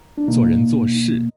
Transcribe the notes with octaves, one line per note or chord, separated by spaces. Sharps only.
D4
B2 A#3 D#4